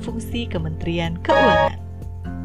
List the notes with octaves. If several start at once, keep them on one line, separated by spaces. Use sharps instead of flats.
C#5 D#5 G#5 A#5